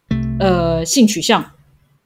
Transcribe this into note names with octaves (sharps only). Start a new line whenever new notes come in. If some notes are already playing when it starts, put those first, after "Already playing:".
C2 C3 A3